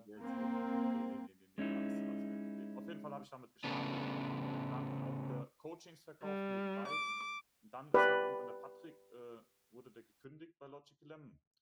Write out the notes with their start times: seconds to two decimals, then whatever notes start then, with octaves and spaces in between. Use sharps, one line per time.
0.22 A#3 C4
1.58 G#3 C#4 D#4 E4
3.64 C#3 A3 B3 D4
6.22 G3
6.88 D6
7.94 G4 B4 D5